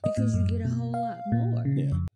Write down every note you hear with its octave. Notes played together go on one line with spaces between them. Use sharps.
D#5
A2
F#2
B2
F5
A#2
C#3
F2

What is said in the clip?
because you get a whole lot more Yeah.